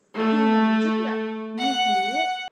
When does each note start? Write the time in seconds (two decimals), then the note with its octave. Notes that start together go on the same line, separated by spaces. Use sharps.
0.16 A3
1.62 F#5